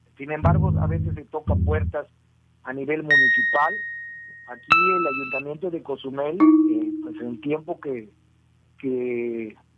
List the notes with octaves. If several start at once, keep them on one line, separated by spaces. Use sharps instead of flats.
G#1 F2 G#2 D#3
D#1 E2 G2
A#6
E6
D#4 E4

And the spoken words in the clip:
sin embargo a veces se toca puertas a nivel municipal. Aquí el ayuntamiento de Cozumel eh, pues en tiempo que, que